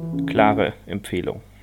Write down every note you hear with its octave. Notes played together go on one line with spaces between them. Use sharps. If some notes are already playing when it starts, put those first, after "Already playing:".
Already playing: E3
C#3
C#2